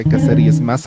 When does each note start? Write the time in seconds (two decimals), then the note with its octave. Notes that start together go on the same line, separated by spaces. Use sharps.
0.06 D#3
0.14 C4
0.23 C#4
0.31 D#3